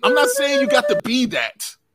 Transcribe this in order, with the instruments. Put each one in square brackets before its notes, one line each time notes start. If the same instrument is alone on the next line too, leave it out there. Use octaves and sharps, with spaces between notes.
[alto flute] B4
C#5
C#5
D5
D5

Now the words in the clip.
I'm not saying you got to be that,